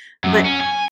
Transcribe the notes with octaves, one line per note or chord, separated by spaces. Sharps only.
F#2
C#4
G#5